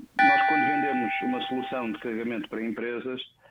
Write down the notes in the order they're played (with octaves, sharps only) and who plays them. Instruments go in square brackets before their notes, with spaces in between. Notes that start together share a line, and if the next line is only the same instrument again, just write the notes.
[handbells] G5 F#6 A6 B6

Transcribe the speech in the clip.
nós, quando vendemos uma solução de carregamento para empresas,